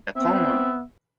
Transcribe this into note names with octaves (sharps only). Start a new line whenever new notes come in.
B3 C4 E5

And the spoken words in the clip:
4 ans, euh,